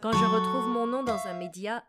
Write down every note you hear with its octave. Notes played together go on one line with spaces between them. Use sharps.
F#3 A4 C#6
E5 F5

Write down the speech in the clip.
Quand je retrouve mon nom dans un média,